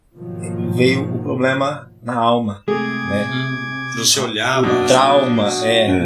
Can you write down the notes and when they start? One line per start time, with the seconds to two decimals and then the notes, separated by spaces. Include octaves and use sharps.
0.16 G#2 B2 D#3 F3 F#3 A#3
2.68 C3 G#3 A3 G#4 D6 G#6
4.64 B2 F#3 A#3 B3 D4 F#4
5.41 F#4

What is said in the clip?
veio o problema na alma, né? hum, você olhava. o trauma, isso. é, É.